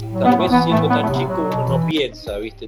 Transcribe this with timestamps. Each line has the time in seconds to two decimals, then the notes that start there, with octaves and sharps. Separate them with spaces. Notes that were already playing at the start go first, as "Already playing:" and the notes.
Already playing: A2
0.13 F#3
0.25 B3
0.31 A2
0.38 A3
0.51 E3 B3
0.69 A2 A3
0.89 F#3 B3
1.02 A3
1.08 C3
1.14 B3
1.27 F#3
1.46 B2
1.65 E3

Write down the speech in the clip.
tal vez siendo tan chico uno no piensa, ¿viste?